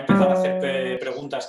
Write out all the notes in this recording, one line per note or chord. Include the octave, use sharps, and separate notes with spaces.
G3
F#3